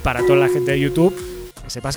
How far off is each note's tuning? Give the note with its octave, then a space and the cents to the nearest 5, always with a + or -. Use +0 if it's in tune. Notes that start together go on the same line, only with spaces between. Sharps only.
F#4 -40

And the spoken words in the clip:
para toda la gente de YouTube, sepas